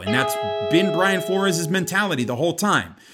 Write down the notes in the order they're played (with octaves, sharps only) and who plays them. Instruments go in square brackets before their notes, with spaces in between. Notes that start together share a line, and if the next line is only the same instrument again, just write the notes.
[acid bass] G#4 [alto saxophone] E5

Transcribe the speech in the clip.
And that's been Brian Flores' mentality the whole time.